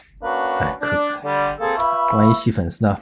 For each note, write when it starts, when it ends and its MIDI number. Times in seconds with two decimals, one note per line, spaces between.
0.23 0.72 58
0.23 0.72 61
0.23 0.72 62
0.23 0.72 66
0.23 0.72 71
0.82 1.12 62
1.24 1.51 50
1.24 1.51 55
1.59 1.77 58
1.59 1.77 60
1.59 1.77 68
1.59 1.77 69
1.77 2.38 65
1.77 2.38 71
1.77 2.38 76
1.77 2.38 83
1.77 2.38 85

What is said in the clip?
哎，可可，万一吸粉丝呢？